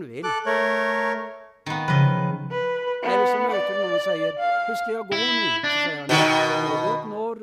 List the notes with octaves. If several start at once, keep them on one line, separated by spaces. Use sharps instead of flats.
A4 D6 F#6
A3 A#4 C#5
D#3 B3
C#3 F3 B4 D#5
B4
B3
D5
F5
E4
D4
B2 D#3